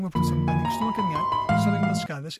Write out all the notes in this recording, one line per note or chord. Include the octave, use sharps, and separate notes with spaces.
F2 D3 F3 A#3 B5
G#5
A#5
B5
B5
C6
B5
A2 E3 G#3 F5
F5